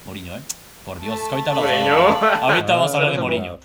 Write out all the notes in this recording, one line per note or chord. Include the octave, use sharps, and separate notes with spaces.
A3 A5
D5 F5 B5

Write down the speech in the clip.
Mourinho, ¿eh? Por Dios, es que ahorita hablamos de Mourinho. Mourinho. Ahorita vamos a hablar de Ah, Mourinho.